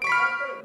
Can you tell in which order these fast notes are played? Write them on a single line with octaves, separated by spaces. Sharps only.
D7 C#6 B6 B5 F6